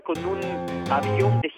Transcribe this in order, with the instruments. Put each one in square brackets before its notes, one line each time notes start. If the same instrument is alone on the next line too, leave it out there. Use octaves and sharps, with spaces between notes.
[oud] F2
F2
F2
G2
G#2
A#2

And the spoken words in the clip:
con un avión de